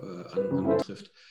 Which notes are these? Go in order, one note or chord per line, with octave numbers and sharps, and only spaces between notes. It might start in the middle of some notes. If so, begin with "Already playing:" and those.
B4
F#2 C#3
C#4 E4 A4 C5 E5